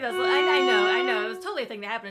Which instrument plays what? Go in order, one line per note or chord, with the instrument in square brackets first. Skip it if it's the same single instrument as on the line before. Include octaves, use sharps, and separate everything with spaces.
[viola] F#4 F#5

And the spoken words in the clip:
That's I, I know, I know. It was totally a thing that happened.